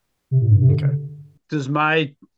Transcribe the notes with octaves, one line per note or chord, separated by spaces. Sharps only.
C3
A2
G2
C3
D3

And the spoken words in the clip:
Okay. Does my